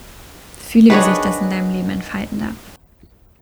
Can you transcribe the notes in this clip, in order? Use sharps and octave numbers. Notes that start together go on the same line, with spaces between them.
D#3 D4 F#4 G#4 B4 C#5